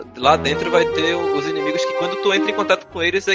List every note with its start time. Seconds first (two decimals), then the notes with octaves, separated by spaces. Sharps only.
0.22 E2
0.54 A#4
0.92 G4
1.22 G4
1.58 C5
1.95 G4
2.35 D#4